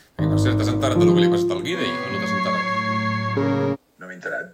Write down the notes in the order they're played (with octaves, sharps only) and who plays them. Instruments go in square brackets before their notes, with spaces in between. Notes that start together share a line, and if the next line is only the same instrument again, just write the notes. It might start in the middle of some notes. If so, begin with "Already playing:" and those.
[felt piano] G#1
F3
[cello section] C3 B3 [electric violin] C#5 C7
[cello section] A2 F#3
[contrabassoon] C#3 [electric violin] A#3 A#4